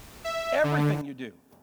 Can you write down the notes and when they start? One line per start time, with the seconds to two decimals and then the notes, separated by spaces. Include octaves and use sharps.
0.24 E5
0.64 D3